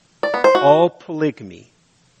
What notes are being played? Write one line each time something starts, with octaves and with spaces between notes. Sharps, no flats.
D5
B3
C5
F#4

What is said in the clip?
all polygamy,